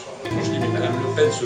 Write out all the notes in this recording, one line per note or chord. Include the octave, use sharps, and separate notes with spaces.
F4
A2 E3 G3 E4
F4
E4
C4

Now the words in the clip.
Et quand je dis, mais Madame Le Pen se